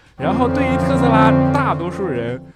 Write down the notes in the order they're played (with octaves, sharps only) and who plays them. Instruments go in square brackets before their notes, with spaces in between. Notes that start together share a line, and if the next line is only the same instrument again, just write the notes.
[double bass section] F2 D3 E3 F3 C4 C#4